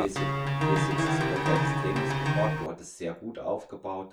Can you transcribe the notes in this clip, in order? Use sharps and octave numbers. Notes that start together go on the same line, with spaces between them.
C#3
C#3
D#3
C#3
C#3
E3
D#3
C3
C#3
D#3
C#3
C3
C#3
D#3